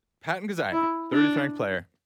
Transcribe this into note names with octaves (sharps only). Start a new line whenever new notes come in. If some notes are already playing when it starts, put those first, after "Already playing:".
E4
D4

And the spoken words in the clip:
Patton Kizzire, 30th ranked player,